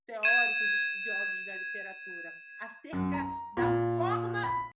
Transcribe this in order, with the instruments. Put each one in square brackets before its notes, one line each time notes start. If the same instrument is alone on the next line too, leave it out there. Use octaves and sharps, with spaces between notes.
[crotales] G#6 D#7 E7
[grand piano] F#2
A#5
A#2
B5